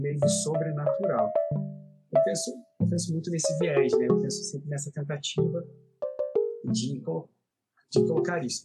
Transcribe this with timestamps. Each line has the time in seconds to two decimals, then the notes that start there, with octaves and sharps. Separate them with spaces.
0.22 A2 F3 G#3 D5 E5
0.54 D5 E5
0.86 C#5 D#5
1.03 D5 E5
1.19 D#5 F5
1.35 D5 E5
1.51 D3 G3
2.15 D5 E5
2.80 A2 F3 G#3
3.44 C#5 D#5
3.61 A4 B4
3.77 F#4 G#4
3.93 G4 A4
4.09 C#3 F3 G#3 F#4 G#4
5.38 C3 E3 G3 G4 A4
6.02 C5 D5
6.19 C5 D5
6.35 G#4 A#4
6.67 B2 F#3 A3
7.96 B2 F#3 A3 F#4 G#4
8.17 F4 G4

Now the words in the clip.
meio do sobrenatural. Eu penso, eu penso muito nesse viés, né? Eu penso sempre nessa tentativa de, de colocar isso.